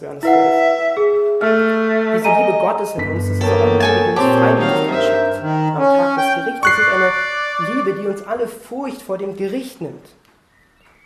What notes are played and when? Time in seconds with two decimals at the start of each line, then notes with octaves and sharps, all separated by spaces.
0.23 E4 B4 E5 F#5
0.97 G#4
1.41 A3 F6
2.24 D#5 G#5 A#5 D#7
2.97 G1 B6
3.41 A#3 B3 A4 C#5 G5
3.80 A4 G#5 A5
4.16 A#2 C4 G4 C5 C#5 A5 D6
4.57 D#3 F#3 G3 D#4 F5
4.90 G2 A#4 C5 E5
5.41 D#3
5.79 C#4
6.18 G5
6.63 D5 C#6 F#6 C7